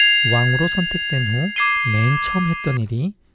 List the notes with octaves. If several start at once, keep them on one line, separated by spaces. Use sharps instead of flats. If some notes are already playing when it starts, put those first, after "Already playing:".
Already playing: G#6 C7 F7
D6 G#6 C7 D#7 G7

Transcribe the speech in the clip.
왕으로 선택된 후 맨 처음 했던 일이